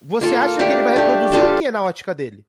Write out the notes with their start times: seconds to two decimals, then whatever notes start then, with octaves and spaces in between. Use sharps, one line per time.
0.21 A#3 F4 A4
0.59 A3 D4 G4
0.96 A3 D4 G4
1.32 G3 D4 F4 A4